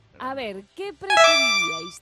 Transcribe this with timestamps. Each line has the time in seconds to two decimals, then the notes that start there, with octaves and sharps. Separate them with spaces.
1.10 G#5
1.17 E5
1.24 D6